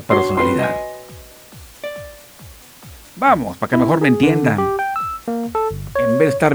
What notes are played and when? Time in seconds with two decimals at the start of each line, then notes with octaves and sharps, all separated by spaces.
0.10 D4 F#4 C#5 C6
0.37 C4 D4 F4 B4 C6
0.59 D#5 G#5
1.84 D5
3.73 E4
4.01 G#4
4.23 D3
4.58 G4
4.79 G5
4.96 E6
5.28 A#3
5.55 A4
5.71 G1
5.95 C#5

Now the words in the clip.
personalidad. Vamos, para que mejor me entiendan. En vez de estar